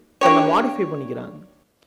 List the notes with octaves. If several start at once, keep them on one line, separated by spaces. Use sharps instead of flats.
A#3 D4 G4 C#5